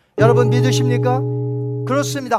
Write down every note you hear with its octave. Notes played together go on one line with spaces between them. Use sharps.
B2 D4 G#4